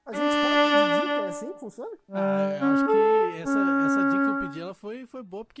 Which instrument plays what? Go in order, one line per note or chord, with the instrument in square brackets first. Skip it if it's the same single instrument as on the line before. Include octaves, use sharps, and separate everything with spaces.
[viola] D4
[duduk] G3
C#4
A4
C#4